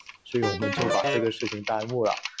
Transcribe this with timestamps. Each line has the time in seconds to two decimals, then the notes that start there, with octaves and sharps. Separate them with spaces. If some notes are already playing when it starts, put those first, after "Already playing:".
0.43 G4
0.62 C#4
0.77 F2
0.90 D5
1.04 C#3